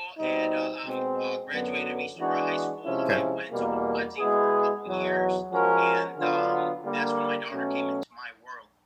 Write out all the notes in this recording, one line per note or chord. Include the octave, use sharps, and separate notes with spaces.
B2 G3 C4 D#4
B2 G#3 C4
F#2 D3 F#3 B3
E3 G#3 B3 D4 F#4
C3 F3 G#3 C#4 E4
E2 B2 G3 A#3
B2 G#3 B3 E4 G#4
E2 B2 F#3
F3 G#3 C#4 F#4 A#4
D3 F#3 B3 D4 F4
D3 G3 A#3
B2 F#3 A3 C#4